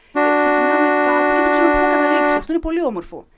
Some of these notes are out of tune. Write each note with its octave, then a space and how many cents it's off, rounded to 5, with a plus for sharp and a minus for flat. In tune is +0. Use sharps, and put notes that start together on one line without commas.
D4 +0 F#4 +0